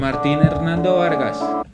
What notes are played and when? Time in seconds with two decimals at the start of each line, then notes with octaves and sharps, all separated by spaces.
0.12 D3 D4
0.44 A3 C#4
0.77 D3
1.08 A3 C#4
1.40 D3 E4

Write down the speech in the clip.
Martín Hernando Vargas.